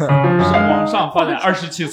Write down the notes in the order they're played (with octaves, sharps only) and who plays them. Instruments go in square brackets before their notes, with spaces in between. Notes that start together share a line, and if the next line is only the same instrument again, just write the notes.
[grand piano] C#3
F3
F#2
G#3 F5
D#4